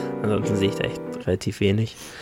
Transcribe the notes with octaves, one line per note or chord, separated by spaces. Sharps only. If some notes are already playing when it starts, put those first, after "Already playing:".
Already playing: C#3 G3 B3 F#4 A#4
E3 B3 D4 G4 A#4
B3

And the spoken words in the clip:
Ansonsten sehe ich da echt relativ wenig.